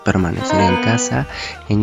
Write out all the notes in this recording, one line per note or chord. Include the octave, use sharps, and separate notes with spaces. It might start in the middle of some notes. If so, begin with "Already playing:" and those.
C4
D#4
A#3
B3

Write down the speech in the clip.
permanecer en casa. En